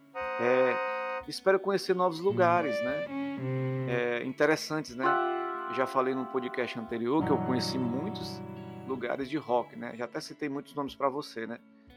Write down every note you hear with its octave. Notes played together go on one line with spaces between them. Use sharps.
C5 F#5 A#5 D#6
A#2
D5
C#4
C3
F4 G4 E5 F#5
G2 B2 E3 F#3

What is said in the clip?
É, espero conhecer novos lugares, né? É, interessantes, né? Eu já falei no podcast anterior que eu conheci muitos lugares de rock, né? Já até citei muitos nomes para você, né?